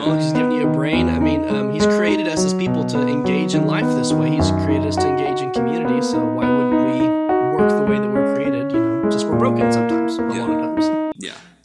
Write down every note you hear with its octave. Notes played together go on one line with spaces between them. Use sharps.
D#3
B3
D#3
E2
D#4
G#3
G#3
D#4
F#3
B2
B3
F#3
D#3
B3
D#3
F#2
D#4
F#4
F#4
A#3
B3
D#4
B3
D#4
D#4
F#4
G#3
G#3
C#4
C#4
E4
G#3
A#2
A#3
E4
A#3
D#4
D#4